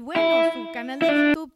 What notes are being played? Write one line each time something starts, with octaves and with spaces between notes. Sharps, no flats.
E4
E4
D4